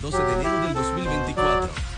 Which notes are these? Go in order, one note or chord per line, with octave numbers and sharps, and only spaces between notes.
F#3 G4
E4 G4
C4 A4
B2 C5
F#3 D5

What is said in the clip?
12 de enero del 2024.